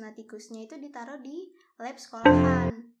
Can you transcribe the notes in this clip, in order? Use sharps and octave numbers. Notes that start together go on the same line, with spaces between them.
F2 C3 D4 C5